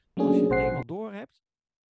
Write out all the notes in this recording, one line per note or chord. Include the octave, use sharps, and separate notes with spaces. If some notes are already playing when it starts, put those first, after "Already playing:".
F#3 A3 A#3 C#4 D4 G#4
A1 B2 C5 F#5 C7